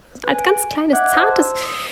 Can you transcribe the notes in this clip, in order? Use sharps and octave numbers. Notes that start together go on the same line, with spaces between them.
B4 G#5
D7
D#5 E5 F#5 D6 F#6 G#6
C5 A5 C6
E6
D#6